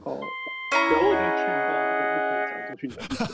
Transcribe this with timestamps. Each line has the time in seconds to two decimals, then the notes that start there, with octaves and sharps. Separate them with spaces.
0.22 C6
0.72 C#4 E4 A#5
1.10 G#4 D#5 F#5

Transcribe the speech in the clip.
哦。对，我被劝告说不可以讲出去的。